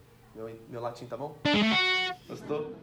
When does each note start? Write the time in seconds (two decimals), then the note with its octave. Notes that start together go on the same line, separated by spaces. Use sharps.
1.45 D4
1.54 G#3
1.63 A3
1.71 F#4